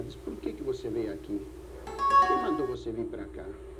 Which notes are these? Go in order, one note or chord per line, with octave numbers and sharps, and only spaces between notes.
A4
C#5
C#5
F#4